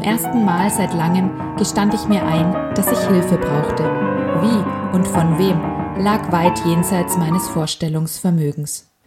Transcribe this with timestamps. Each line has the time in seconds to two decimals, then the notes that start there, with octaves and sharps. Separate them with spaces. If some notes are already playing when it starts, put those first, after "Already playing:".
Already playing: E3 A3
0.10 E3
0.24 C3 F#5
0.35 G5
0.42 A3
0.48 G#5
0.58 D2 A5
0.75 C3
0.91 A3
1.07 C3
1.23 D#3
1.40 D#2
1.57 D#2
1.73 D#3
1.89 D#2 G#5
2.05 D#3 D#5
2.21 D#2
2.32 D#5
2.38 D#2
2.54 C#4 D#5
2.71 B2
2.87 F#3 D5
2.96 D#5
3.02 B2 D5
3.19 F#3
3.36 C#4
3.41 B4
3.52 A3
3.63 A#4
3.68 B2
3.84 D3 B4
3.95 B4
4.01 G2 C5
4.17 C4
4.27 C#5
4.34 D3
4.50 G2
4.66 C4
4.82 G2
4.98 G3
5.14 D#2 G#5
5.31 D3
5.48 G3
5.64 D#2
5.79 D#2
5.96 G3
6.12 D3
6.29 D#2
6.45 A2 A5
6.61 A3
6.77 F#3
6.93 C#4
7.10 F#3 A#5
7.26 A2
7.32 D6
7.43 C#4